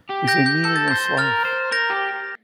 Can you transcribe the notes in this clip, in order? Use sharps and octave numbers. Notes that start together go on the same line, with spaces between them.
G4
G6 A#6
G6
A4 G6
A6
C5 G6
A#4 F6 A6
C5
A#4 G6 A#6
G4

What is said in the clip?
is a meaningless life.